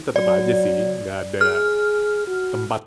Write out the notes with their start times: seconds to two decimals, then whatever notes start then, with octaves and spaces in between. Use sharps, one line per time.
0.16 F#3 D5
1.41 G#4 F6
2.27 F#4